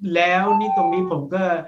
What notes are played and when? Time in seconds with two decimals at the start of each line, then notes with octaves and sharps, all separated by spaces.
0.46 A5
0.62 G5
0.90 F#4